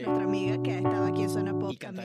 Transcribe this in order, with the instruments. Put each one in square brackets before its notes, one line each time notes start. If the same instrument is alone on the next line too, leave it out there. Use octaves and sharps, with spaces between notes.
[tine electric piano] B2 D4 F#4
B2
A2 D4 F#4
E3